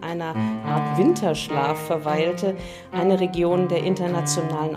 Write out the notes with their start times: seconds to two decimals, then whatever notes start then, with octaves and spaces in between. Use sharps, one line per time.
0.35 A2
0.64 D3
1.49 D#3
2.06 F3
2.93 F#3
3.50 D3
3.79 D#3
4.08 D3